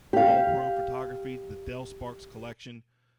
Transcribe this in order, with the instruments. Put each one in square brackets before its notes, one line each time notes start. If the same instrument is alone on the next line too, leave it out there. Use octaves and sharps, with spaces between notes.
[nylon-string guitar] G4 F5